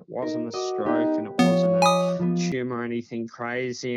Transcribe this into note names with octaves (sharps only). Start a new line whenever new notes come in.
D#4 A#4
F#4 D#5 D6
B3 D#4 G4 F#5
F3 B3 C#5
D#5 G#5 B5 D6 D#6
F3 B3